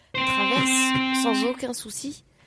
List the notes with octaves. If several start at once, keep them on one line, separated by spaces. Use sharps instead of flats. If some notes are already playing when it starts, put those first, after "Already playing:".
C4 C5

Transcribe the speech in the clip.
traversent sans aucun souci